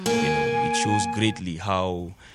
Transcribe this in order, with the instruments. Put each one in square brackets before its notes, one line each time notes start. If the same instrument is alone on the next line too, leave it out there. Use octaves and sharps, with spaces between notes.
[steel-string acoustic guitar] A#3 [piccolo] G#5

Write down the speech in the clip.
You know, it shows greatly how